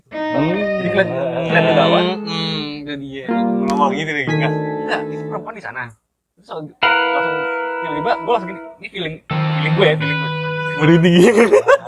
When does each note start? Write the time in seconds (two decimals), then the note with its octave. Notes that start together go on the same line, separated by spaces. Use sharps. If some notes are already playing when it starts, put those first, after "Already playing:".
0.12 D#4
0.57 D#5
1.50 G#3 A4
3.28 G3 A#3 F4
4.27 D2 D#3 A4 G#5 B6
6.83 E4 A#4 B4 F5 F#5
9.31 D#3 C4 A4
10.02 B4